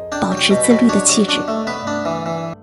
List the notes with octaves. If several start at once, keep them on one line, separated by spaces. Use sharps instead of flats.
D4 G5
F#3
G5
B2
B5
F#3
D4 C#5
F#3
D4
A3
B3 B4
D4
E3
E3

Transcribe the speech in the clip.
保持自律的气质。